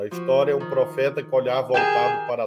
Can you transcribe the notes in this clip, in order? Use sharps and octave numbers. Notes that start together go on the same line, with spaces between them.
F3 F#4
D#3
G4 G#4 A#4 G5 G6 E7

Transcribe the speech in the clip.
a história é um profeta que olhar voltado para